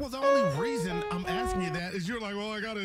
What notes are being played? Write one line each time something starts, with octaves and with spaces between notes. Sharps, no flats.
C#5
A#4
G#4
F#4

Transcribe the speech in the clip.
Well, the only reason I'm asking you that is you're like, well, I got it